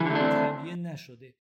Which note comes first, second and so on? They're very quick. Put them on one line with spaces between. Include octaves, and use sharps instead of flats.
E3 D3 A3 D4 C4